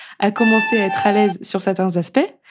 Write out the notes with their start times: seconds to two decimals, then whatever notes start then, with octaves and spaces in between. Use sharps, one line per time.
0.39 A5
0.90 G5